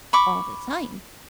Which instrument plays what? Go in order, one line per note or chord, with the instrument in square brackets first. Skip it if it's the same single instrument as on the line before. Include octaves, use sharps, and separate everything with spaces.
[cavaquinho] B5 C#6 D6